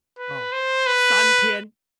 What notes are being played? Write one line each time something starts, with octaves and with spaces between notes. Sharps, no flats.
B4
C5
B4